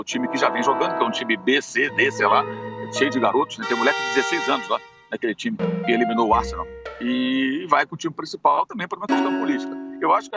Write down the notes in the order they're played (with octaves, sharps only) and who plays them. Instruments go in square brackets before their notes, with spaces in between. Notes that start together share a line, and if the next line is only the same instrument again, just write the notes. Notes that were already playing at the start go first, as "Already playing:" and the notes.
[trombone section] C2 E3 D#4 E4 F#4 A4
[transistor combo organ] A2 B4 A#5
[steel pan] G#4 A4
D#5
[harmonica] G4 A#4
[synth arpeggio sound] F3 G3 A4 [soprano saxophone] A#4
[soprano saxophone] F5
[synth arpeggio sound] C2 A#6 [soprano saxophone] A#4
[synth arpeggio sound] A4 D5
[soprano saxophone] C5
[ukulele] C#4 E4 F#4 A#5